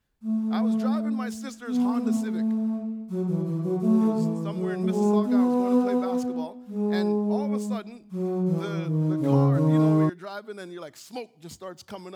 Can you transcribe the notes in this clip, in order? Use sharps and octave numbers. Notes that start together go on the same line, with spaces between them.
A3
B3
B3
A3
F#3
E3
E3
F#3
A3
E3
F#3
A3
G#3
B3
G#3
F#3
E3
D#3
C#3
D#3